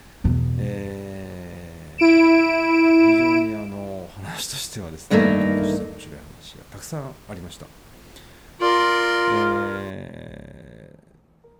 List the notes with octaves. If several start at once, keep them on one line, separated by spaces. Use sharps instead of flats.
E2 B2
E4 D7 E7
E2 G2 D#3 A3 A#3
F4 A#4 D5 C6